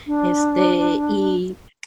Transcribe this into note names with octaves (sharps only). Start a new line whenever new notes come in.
D4